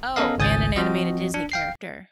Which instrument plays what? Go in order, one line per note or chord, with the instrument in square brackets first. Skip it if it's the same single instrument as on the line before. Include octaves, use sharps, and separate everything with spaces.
[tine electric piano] B3 C#4 A4 A#4 D#5 F5
G#1 C#2 G#5 D#6 G6 A6
F3 C4 F#4 D#5
D4
F5 G5 C7